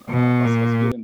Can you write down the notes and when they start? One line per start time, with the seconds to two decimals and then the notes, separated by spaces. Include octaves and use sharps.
0.09 B2
0.45 A#2